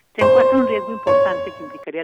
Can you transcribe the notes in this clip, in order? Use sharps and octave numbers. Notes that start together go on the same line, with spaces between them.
C5
C#5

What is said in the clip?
se encuentra un riesgo importante que implicaría